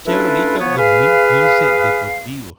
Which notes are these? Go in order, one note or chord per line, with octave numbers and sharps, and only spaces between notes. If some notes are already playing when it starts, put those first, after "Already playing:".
A3 C#4 D4 E4 F4 B4
F3 B3 C#5
G#4 B4 F5